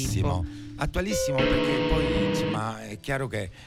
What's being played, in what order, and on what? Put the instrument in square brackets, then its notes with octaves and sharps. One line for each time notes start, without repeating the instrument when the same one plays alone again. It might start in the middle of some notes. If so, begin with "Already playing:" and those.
[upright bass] A2 D4
[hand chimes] C5
[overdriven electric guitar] D#3 E3 [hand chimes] A#3 D4 G#4 [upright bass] B3 [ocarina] B4
[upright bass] B1
B2 G3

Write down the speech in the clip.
Filippo. Attualissimo perché poi insomma è chiaro che